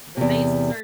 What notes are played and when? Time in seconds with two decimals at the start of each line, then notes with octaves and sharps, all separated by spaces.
0.17 E2 C3